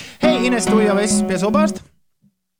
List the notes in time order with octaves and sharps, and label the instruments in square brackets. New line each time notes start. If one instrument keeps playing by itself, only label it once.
[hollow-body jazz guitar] F#3 [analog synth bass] B3
[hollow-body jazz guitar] F#3 [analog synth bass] G#3
[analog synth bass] G#3
G#3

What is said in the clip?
Hei, Ines, tu jau esi pie zobārsta?